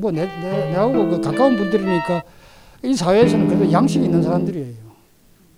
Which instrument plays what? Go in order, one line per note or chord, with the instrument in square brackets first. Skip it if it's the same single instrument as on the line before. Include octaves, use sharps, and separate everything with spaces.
[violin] G4
[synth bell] D#3 G#4 C#5
[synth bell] G#3 A4 C5 [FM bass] E4
[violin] D5
E5 A#5
[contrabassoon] G2 [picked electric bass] E3 G#3
[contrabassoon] F2